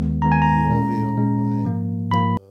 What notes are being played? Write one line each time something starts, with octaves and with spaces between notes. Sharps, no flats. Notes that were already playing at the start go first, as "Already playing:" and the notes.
Already playing: D#2 D#3 G#3 B3
D#2 D#3 G#3 B3 A#5
G#5
A#5
A#2 G#3 C#4
A#2 G#3 C#4
G#2 F3 A#3
G#2 F3 A#3 B5